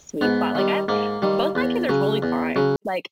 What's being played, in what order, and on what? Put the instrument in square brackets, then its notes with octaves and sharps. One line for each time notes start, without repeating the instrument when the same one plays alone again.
[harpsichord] G#2 B3
D#3 G3
G#2 A#3
D#3 G3
E2
C#3 F#3
E2
C#3 F#3